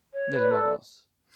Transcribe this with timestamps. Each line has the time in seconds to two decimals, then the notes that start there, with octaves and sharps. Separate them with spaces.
0.13 C#5
0.32 B4
0.42 D5
0.51 A4